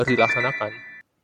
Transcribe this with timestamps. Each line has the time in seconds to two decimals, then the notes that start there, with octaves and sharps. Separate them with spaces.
0.07 B6
0.18 D7
0.29 A6
0.40 B6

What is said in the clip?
harus dilaksanakan.